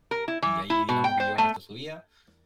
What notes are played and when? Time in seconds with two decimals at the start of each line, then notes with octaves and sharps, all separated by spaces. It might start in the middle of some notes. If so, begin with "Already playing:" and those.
0.11 A#4
0.28 E4
0.42 E3
0.70 E4
0.89 B2
1.04 G5
1.20 C5
1.38 A3